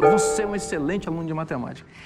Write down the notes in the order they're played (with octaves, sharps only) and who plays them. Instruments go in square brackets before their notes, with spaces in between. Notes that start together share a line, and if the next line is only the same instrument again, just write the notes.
[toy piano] D#4 A4 B4 D5 G5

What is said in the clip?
Você é um excelente aluno de matemática.